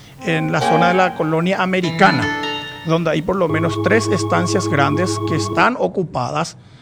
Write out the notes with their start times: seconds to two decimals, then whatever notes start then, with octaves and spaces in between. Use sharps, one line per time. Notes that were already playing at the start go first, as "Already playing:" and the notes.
0.19 C4
0.61 G#3 A#3 C#4 G5 G#5
1.83 E3
2.06 D4
2.22 A4
2.43 A#5
3.49 G#2 E4 G#4 C#6